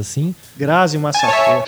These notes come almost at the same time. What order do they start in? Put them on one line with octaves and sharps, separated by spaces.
G#5 A5 C#6 C#5 E5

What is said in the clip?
assim. Grazi Massafé.